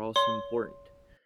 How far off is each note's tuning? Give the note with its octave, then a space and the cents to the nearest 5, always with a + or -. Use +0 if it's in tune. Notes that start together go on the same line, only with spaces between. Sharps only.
C#5 +25 C6 +5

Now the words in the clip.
also important.